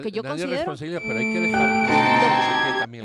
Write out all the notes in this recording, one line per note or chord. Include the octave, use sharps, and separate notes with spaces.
A3 D7
G4 G5 F#6
B2 D3 C4 D#4 G5 A5
G4 G#6